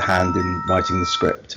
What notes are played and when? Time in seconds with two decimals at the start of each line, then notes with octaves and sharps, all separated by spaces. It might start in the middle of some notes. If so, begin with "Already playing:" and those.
Already playing: E6
0.12 A#5
0.40 A#6
0.68 E6
0.95 D7